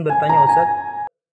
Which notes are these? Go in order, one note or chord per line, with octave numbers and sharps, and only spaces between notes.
G#5
A#5
G#5